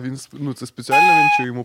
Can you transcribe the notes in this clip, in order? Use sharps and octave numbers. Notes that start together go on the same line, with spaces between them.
G#5